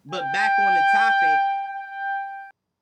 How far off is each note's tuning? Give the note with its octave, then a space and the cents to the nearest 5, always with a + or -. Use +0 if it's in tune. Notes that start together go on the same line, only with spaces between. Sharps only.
G5 +10
G5 +5